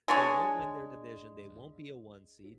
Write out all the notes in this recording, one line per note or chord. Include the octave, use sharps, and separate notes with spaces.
G#3 D4 C#5 G#5